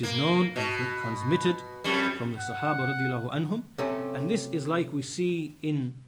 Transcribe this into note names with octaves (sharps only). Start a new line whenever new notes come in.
A#3
B2
F2 G3
F#5
C3 A3 C#4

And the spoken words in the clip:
is known and tr- transmitted from the Sahaba radiallahu anhum. And this is like we see in